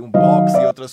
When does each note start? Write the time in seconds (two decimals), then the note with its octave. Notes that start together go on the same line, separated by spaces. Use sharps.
0.14 D#3 F#3 D#5 F5
0.54 D5 E5